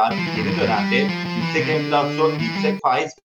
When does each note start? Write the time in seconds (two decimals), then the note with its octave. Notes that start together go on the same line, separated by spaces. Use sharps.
0.11 G3
0.18 F3
0.27 E3
0.36 F2
0.43 G2
0.51 F2
0.60 G2
0.68 F3
0.76 G3
1.09 F3
1.26 F3
1.41 E3
1.58 C3
1.74 D3
2.39 E3
2.57 G3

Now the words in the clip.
artık yeni dönemde yüksek enflasyon, yüksek faiz